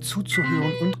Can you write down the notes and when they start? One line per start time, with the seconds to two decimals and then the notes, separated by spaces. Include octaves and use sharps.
0.32 F#6 B6 C7
0.44 C4
0.63 B4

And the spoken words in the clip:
zuzuhören und